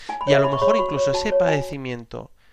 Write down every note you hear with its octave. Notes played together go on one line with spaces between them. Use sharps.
D#4 G#5
B5
G#4 C#5 E5
D#4 B5
C#6
G#4 C#5 B5
C#6
F#4 B5
C#5
F#4 A5
C#5
F#4 G#5